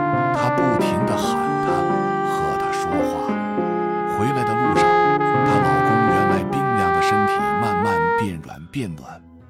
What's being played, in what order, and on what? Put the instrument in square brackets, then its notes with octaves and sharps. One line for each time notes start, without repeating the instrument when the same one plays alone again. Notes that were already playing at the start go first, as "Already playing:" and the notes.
Already playing: [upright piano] D3 D#3 [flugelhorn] F4
[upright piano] C3
[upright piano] D3 [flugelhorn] D4
[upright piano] F3
[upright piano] G3 [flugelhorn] D#4
[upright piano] G#3
[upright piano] A#3 [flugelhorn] G4
[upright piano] D3
F3
G3
D4
[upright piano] C4 [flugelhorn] G#4
[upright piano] G#3
F3
D#3
[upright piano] F3 [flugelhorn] G#4
[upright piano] D3
[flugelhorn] G#4
[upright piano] C3
D3
C3
[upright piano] D3 [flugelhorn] G4
[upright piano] D3
F3
G3
[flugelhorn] G4
[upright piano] G#3 [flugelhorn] G#4
[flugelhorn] A#4